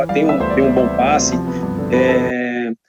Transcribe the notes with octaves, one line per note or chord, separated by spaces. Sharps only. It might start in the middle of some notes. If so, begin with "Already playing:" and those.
Already playing: E3
G3 F5
B3
E5
D2 C5
C3 D5
G3
B3
D2
C3
F3
B3
G2
D3
F3 B4
B3 A4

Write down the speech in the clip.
tem um, tem um bom passe. É,